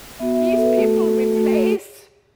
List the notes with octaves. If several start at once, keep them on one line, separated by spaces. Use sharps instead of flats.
B3 F#4 E5
E5
E5
A4
B4
A3 F#4 A4
A3 F#4